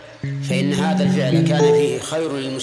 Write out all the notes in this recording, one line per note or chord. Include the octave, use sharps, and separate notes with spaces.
C#3
F#3
F#3
C#3
E3
A4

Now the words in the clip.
فإن هذا الفعل كان فيه خير